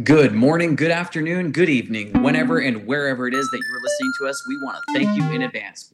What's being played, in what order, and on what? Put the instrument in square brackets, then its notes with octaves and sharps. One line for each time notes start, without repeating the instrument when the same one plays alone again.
[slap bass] B3 C#4
[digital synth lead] E6
A6
D5
F6
D4
G#3
D#3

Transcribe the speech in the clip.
Good morning, good afternoon, good evening, whenever and wherever it is that you're listening to us. We want to thank you in advance.